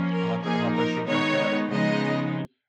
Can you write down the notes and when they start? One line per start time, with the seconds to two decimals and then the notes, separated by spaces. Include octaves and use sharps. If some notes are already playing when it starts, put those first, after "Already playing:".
Already playing: F3 A#3 C#4
0.11 A#4
0.43 F3 A#3 D#4 G#4
0.74 A#4
1.06 D#3 G#3 B3 D#4 C#5
1.70 C#3 F3 G#3 B3 D#4 D#5